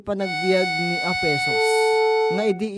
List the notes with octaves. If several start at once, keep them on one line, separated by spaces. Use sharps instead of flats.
F#5
A4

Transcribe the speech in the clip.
panagbiag ni Apesos. Nga idi